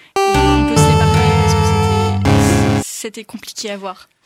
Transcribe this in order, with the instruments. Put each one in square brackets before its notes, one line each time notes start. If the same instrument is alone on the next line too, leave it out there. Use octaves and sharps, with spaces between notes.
[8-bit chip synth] G4
[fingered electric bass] C2 [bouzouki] D4
[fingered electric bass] E2 D3 D#3 [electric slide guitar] G2 A5 [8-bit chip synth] A4
[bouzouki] A#3 B3
[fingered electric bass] E1 [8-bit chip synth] G#2 C#3 [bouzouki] C4
[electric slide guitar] A#2 F4